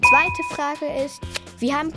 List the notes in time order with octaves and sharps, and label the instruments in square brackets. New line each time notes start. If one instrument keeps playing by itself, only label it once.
[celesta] B5 D#7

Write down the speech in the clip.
zweite Frage ist, wie haben